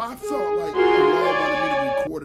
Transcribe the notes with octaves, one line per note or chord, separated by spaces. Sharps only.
G#4
F4 F#4 G#4 A#4 G#5 C6
C#5 D5 G#5